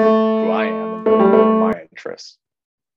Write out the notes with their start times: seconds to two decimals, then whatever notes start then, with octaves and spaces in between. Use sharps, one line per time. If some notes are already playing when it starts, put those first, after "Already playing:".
Already playing: A3
1.06 A3
1.20 G3
1.33 A3